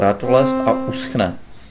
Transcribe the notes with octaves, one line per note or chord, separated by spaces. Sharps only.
C4